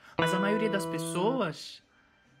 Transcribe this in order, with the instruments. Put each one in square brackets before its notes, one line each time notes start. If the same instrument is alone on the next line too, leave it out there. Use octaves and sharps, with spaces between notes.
[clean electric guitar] E3 B4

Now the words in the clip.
Mas a maioria das pessoas,